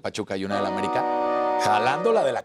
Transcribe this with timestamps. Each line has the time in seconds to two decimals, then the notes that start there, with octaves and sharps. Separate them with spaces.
0.51 F#3 B3 D4 D#4 D5 D#5